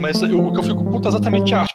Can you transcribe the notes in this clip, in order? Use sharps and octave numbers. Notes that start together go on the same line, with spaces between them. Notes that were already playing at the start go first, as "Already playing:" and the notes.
Already playing: F3
A3
F3
G#2
G3
G#2
G3